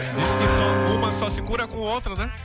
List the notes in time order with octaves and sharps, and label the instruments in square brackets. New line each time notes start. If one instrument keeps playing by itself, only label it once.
[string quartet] G2 C3 G#4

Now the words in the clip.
Diz que só uma só se cura com outra, né?